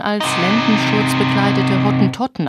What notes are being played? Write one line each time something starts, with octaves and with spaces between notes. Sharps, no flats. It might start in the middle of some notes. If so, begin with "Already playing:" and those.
C3 D#4